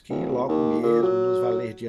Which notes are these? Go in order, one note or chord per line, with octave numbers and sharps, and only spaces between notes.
D1
D#2
A#2
F#3